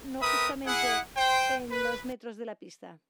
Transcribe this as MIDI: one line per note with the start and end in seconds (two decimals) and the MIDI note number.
0.21 0.49 60
0.21 0.49 70
0.21 0.49 71
0.21 0.49 76
0.21 0.49 83
0.21 0.49 87
0.66 0.99 64
0.66 0.99 68
0.66 0.99 78
1.17 1.54 72
1.17 1.54 79
1.70 2.00 71